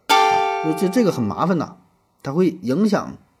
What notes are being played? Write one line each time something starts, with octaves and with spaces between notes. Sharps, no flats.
G4 A4 F5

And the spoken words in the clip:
啊，就这这个很麻烦呐，它会影响